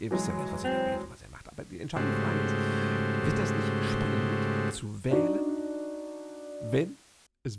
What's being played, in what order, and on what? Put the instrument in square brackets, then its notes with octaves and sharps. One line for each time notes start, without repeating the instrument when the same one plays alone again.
[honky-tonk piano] E3 F#3 G#3
[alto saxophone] C4
[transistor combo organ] G#2 C#3 A3 F#4 G4 C5
[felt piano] D4 D#4 F#4 D5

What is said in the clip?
ihr wisst ja selbst, was er da wählt und was er macht. Aber die entscheidende Frage ist, wird das nicht spannend zu wählen wenn es